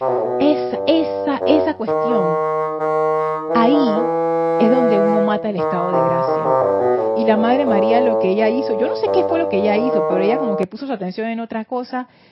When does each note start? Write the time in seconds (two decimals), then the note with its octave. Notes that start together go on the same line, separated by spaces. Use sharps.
0.01 C3
0.08 B2
0.17 A2
0.25 B2
0.71 G2
1.40 F#2
1.87 D#3
2.10 D#3
2.79 D#3
3.50 E3
3.73 D#3
3.86 D#3
3.96 E3
5.58 D#3
5.92 C3
6.27 D#3
6.45 C3
6.62 G2
6.80 B2
6.97 A2
7.32 G2
7.66 A2
8.37 A2
9.06 G2
9.28 G2
9.52 G2
9.75 D#3
9.92 D#3
10.10 E3
10.27 D#3
10.45 D#3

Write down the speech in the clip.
esa, esa, esa cuestión. Ahí es donde uno mata el estado de gracia. Y la Madre María lo que ella hizo, yo no sé qué fue lo que ella hizo, pero ella como que puso su atención en otra cosa